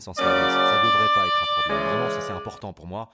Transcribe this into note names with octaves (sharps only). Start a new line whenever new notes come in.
C#3 F#3 A#3 C#4 D5
C#3 E3 G#3 C#4 D5